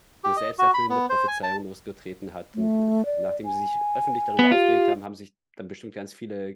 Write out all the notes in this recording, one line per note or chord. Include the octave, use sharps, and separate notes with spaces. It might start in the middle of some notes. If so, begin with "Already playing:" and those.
G4
D#5
F#4
B5
B3
C5
G#5
A5
A3
D5
G#5
B3
F4 G4